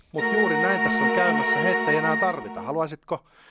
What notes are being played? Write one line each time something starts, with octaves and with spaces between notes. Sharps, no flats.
A3 F#4 A#4 A#6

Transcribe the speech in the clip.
Mutta juuri näin tässä on käymässä, heitä ei enää tarvita. Haluaisitko